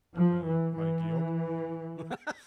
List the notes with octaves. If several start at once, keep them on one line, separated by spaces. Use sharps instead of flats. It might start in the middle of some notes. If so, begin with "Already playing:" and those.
F3
E3
E3